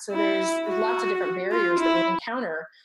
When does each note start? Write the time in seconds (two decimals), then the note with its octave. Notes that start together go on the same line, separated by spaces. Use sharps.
0.12 E4
0.68 F#4
1.52 F4
1.79 E4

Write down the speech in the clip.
So there's, there's lots of different barriers that we encounter